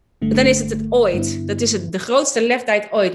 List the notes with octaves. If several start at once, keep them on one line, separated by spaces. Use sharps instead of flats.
G1 G2 D3 A3
G2 D3 B3 E4